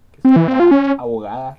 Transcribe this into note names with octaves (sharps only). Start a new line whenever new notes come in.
C4
E3
C4
F4
C#4